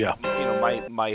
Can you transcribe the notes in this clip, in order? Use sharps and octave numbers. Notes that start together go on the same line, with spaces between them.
G3 C5 C6